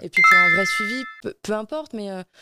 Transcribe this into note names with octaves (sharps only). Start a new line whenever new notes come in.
C7
E6
A6